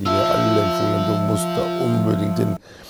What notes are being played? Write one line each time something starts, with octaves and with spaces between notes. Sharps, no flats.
F3 F4 E5 A5 E6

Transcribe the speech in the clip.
die mir alle empfohlen haben, du musst da unbedingt hin.